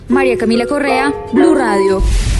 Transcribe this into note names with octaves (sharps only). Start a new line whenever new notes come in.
F#4
B4
G#4 A#4 F5 A5
E4 F#4 G4 C5 C#5 F5
B5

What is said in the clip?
María Camila Correa, Blue Radio.